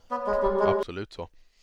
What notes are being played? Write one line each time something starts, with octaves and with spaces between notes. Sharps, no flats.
B3 C#5
G#3
G3 G4
G#3